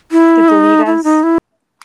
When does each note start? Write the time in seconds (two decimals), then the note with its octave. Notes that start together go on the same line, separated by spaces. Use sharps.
0.12 E4
0.48 D#4
0.86 E4
1.04 D#4
1.23 E4